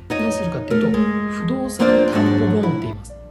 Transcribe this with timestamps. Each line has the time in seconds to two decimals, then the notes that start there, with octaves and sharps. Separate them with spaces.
0.10 D#4 C#5 D#5
0.70 A3 A#4
0.94 G#3
1.79 F3 A#3 C4 D4 C5 D5
2.12 D#2 G#2 F#3 D4
2.63 E4